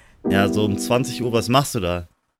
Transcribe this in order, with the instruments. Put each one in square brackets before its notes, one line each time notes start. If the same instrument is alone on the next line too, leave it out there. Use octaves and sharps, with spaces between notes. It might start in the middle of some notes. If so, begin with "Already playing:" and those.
[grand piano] G3 B3 E4 G4 A#4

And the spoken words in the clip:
ja, so um 20 Uhr, was machst du da?